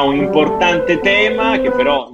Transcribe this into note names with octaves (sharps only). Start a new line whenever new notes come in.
F#4
G3 G4
A3 A4
C5
B4
A4
B3 B4
C5
B4
C4 C5
C5
B3 B4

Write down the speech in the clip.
un importante tema che però